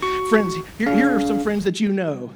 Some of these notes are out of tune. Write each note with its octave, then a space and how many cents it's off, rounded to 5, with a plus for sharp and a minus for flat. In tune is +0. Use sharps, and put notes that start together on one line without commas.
F#4 +15 C#6 +10
D4 -45 G#4 +35 F5 +0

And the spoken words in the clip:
Friends, here, here are some friends that you know.